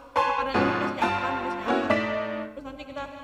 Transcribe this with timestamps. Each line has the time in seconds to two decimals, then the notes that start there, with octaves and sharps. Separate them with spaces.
0.16 B4 C#5 G#5 A5 C6
0.54 G#2 B2 F3 B3 C#4
1.01 G2 F4 A5 D7
1.66 A#3 B3 C#4 E4 F#4
1.89 A2 D#4 D5 B6 E7